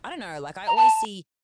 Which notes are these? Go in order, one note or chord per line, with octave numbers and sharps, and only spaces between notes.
A#5
A5